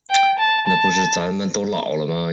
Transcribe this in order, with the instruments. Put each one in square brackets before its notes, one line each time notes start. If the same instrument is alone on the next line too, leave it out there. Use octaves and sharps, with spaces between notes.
[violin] G5
A5
A5